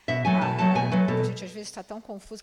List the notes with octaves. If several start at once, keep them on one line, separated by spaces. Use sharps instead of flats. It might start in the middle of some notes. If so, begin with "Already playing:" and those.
B2 E5
F#3 A3 G#5
B2 A5
F#3 A3 A5
B2 G#5
F#3 A3 B4
B2 A4